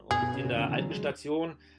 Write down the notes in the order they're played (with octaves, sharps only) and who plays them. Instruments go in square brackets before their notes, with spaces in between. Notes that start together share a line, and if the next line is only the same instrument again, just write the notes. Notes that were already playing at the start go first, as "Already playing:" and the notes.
[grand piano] B2 [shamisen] G#4
[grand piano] B2
C#3
B2
D3
E3
F#3
G#3